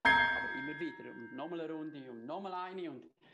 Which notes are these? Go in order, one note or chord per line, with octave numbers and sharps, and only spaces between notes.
A#5 G6 G#6 C7